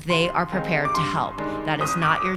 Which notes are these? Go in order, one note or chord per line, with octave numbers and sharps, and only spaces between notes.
D#2 C6
D#3 G#3 C4 D#4
D6
G2 C6
D#3 G#3 D4
G#1 D#6
D6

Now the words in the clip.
they are prepared to help. That is not your